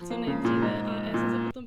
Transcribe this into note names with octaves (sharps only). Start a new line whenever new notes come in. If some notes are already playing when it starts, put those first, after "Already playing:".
Already playing: F3
A#3
C#3
A#2
G#2
A#2